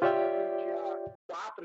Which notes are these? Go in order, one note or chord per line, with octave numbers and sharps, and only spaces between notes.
F4 G4 C#5 D5 E5 G5